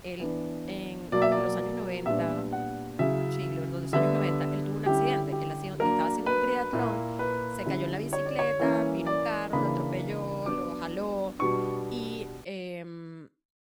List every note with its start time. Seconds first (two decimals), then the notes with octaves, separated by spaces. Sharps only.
0.20 E3 B3 D4
1.12 B2 F#3 A#3 D5
1.22 E5
1.32 D5
2.06 A#2 G3 B3 D4 E5
2.53 F#5
2.99 C#3 F#3 C#4 E4 E5
3.93 D3 G3 B3 D4 E5
4.86 D3 G3 C#4 E4 G4
5.32 G4
5.79 F#3 A#3 D4 A#4
6.26 B4
6.73 A#2 A#3 E4
7.19 B4
7.66 D3 G3 C#4 E4
8.13 C#5
8.26 D5
8.39 C#5
8.60 E3 A#3 C#4 E4
9.06 D5
9.53 C#3 E3 A#3 D4 B5
10.46 F#3 B3 D4 D6
11.39 B2 G3 B3 D4 C#6